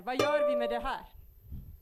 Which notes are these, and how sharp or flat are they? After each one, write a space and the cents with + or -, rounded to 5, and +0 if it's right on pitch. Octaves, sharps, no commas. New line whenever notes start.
D5 +0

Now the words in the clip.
Vad gör vi med det här?